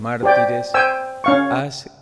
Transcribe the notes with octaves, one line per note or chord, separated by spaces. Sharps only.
G4 C5 D5 G5
C5 G5 G#5 E6
C#4 F5 C#6